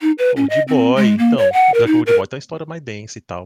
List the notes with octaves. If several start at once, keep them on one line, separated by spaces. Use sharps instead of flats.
D#4
B4
C#4
D#5
C4
G#3
A#3
C#5
F#5
A#4
D#4
A#4